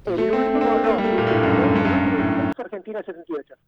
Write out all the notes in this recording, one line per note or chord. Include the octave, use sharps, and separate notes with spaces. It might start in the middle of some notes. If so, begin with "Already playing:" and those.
A3
C4
C4
D4
C4
A#3
A#3
G3
A3
A#2
A2
G2
F#2
G2
F#2
G2
F#2
F#2
G2
A2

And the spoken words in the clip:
el último, no, de 16, el último 16 fue Argentina 78.